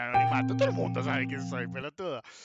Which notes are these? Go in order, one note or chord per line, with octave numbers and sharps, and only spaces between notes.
A#2 G5
C4
A#2
F3
A#2
C4
A#2
F3